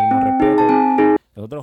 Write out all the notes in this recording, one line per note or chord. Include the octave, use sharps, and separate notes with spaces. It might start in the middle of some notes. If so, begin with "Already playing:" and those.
Already playing: G5
C4
D#4 G#4
A5
C4 G#5
D#4 G#4